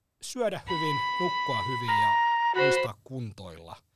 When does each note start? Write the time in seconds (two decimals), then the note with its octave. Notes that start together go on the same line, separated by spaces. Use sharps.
0.67 B5
1.88 A#5
2.55 F#4 C5 B5